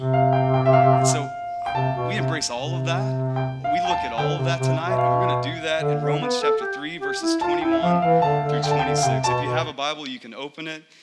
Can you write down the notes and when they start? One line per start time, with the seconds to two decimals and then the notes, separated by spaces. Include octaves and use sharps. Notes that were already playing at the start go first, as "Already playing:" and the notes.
Already playing: C3
0.13 F5
0.33 G5
0.54 G5
0.66 E5
0.73 F5
1.66 G5
1.75 C3 A5
1.95 B2
2.15 C3
2.56 C3
3.36 G5
3.64 F5
3.85 G5
3.90 A5
4.17 D3 G5
4.37 C3
4.58 C3
4.79 B2
4.90 E5
4.98 F5
5.80 D3
6.00 D3
6.20 B3
6.41 A4
6.60 G4
7.00 G4
7.21 E4
7.41 F4 A5
7.61 E4 G5
7.72 E5
7.82 F3 F5
8.02 E3 F5
8.22 D3 A5
8.43 D3
8.63 D3 G5
8.71 A5
8.79 D3 G5
8.97 F5
9.03 C3 G5
9.24 B2 A5
9.44 B2